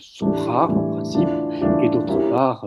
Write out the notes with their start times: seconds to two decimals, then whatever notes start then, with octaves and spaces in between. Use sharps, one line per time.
0.22 A2 E3 A3 D4 G4
0.68 A2 E3 A3 D4 G4
1.15 E3 A3 D4 F4
1.60 E3 A3 D4 F4
2.07 F#3 A#3 C#4 E4 G4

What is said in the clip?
sont rares en principe, et d'autre part,